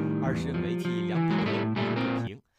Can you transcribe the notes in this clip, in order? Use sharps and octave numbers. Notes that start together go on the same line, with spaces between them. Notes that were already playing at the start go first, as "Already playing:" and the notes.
Already playing: A2 D#3 G3
E2
F3
F3
E3
F#3 G#3
A#3
A2 G3 A3
A#2 G3 A3
A#3 C4
A#2